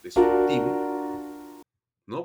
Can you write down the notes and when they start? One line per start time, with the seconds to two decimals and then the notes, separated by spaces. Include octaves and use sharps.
0.16 D4 F4 F#4 A#4